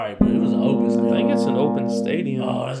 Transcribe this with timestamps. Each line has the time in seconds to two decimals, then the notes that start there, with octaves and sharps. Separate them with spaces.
0.21 A#2 G#3 B3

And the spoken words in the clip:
right. But if it's an open stadium, I think it's an open stadium. oh, that's